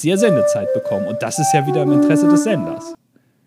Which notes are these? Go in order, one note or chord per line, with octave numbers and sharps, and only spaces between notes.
D5
C5
D5
G5
F#4
D4
E4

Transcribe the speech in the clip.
sie ja Sendezeit bekommen und das ist ja wieder im Interesse des Senders.